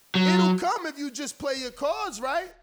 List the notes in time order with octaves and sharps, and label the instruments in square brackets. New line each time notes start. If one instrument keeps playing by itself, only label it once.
[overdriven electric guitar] F#3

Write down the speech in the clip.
It'll come if you just play your cards right.